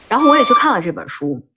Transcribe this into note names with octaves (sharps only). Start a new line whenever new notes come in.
D6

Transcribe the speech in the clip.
然后我也去看了这本书。